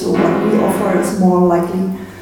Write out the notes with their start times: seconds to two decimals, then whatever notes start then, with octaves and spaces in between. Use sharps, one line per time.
0.14 E3 G3 G#3 C4 F4 F#4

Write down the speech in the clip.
So what we offer is more likely